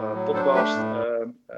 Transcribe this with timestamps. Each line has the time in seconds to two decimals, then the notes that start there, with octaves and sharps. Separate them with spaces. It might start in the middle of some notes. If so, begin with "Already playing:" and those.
Already playing: A2
0.14 F#3
0.34 D4 A4 C5
0.55 A3 G4 B4
0.76 A2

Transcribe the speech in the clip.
podcast ehm,